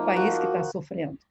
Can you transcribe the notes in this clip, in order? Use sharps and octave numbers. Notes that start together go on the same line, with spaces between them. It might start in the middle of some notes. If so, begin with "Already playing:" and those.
Already playing: F3 A#3 D#4
F#4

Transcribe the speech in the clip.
país que está sofrendo,